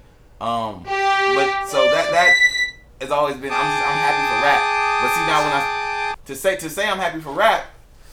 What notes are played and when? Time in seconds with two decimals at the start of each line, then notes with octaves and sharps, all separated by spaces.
0.87 G4
1.72 D5
2.15 B6
3.50 G#4 G5 A5 D6 D#6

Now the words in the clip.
Um, but so that that has always been. I'm just I'm happy for rap. But see now when I to say to say I'm happy for rap,